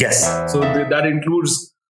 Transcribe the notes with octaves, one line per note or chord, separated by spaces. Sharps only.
E2 E3 C5 E5
D#4 A4 E5 F5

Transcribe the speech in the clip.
Yes. So that includes